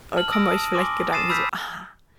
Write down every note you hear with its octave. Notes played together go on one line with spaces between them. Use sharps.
A5 F6 F#7
D#6 E6 A#6 D7
A5 D#6
G#5 C6 D6 D#6 A#6
D#6 A6 C7 D#7 E7
B5 E6 F6 G6 B6